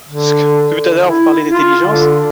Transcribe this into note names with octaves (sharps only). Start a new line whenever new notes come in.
D3
E4
F4
D3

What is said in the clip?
ce que- tout à l'heure, vous parlez d'intelligence.